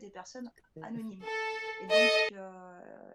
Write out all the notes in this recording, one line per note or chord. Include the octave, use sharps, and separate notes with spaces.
A4
A4 D#5